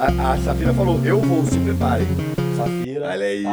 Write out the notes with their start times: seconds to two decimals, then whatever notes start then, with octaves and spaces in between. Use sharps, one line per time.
0.08 C2 F3
0.37 C2
0.65 C3 A#3
0.95 C3
1.22 C#3 C#4
1.47 A#3
1.52 F2 C4
1.80 C#3 A#3
2.00 F#3
2.09 C#3
2.19 D#3
2.38 C#3 F3
2.66 F3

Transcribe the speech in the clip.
A, a Safira falou, eu vou, se preparem. Safira, Olha aí, tá ó.